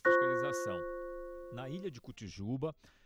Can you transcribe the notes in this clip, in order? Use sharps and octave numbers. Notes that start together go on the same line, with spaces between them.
F4 C5 C#6 F#6 A#6